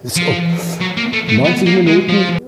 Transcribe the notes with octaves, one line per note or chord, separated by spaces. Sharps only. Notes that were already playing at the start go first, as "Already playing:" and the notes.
F3
F#3
A#3
A3
A3
B3
A#3
G#3
F3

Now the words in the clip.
So. 90 Minuten,